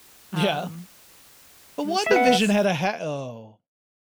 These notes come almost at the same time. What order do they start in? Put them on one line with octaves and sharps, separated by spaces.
E5 B4 F#5